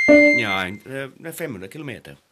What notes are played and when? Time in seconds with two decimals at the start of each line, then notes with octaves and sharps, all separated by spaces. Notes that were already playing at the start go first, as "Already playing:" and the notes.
Already playing: C7
0.08 D4